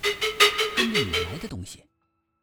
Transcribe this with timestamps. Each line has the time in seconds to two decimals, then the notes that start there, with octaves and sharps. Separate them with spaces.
0.04 G#4
0.22 A4
0.40 G#4
0.59 A4
0.77 F#4
0.95 G#4
1.13 A4